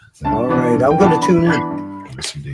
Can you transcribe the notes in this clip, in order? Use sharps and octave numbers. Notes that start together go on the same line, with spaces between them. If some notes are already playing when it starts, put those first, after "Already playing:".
G2 A5
E3 B3 D4
G2
G5
E3 B3 D4
A5
G2 B5
E3 B3 D4
G2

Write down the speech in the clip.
All right, I'm going to tune in Yes, indeed.